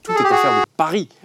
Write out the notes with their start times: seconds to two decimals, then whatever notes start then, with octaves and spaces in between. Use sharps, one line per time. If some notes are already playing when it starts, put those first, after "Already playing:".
0.08 A4
0.15 G#4
0.23 G4
0.30 F#4 G#4